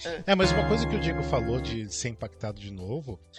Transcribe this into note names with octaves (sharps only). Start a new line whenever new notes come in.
C#2 D#3 C#4 F4 G#6 C7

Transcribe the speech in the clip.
É. É. mas uma coisa que o Diego falou de ser impactado de novo,